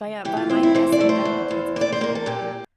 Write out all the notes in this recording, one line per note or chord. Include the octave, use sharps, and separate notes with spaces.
E3 G4
F4
C4 E4
E4
E3 C5
D5
A3
C5
E2
E2
A#3
D5
C5
A#3 A#4
A4
A#2 G4